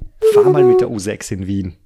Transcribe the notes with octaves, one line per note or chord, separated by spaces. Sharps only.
A4
G#4
F#4
F#4